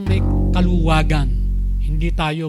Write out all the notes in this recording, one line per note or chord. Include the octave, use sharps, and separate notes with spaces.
F#1 D4